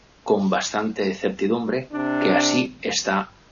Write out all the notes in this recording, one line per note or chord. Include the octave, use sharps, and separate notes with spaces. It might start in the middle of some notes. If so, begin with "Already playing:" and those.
C3 D4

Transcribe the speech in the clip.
con bastante certidumbre que así está